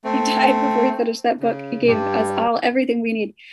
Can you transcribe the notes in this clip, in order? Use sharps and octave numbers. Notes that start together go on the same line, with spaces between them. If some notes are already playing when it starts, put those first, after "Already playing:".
A3 C4
C#3
G2 G3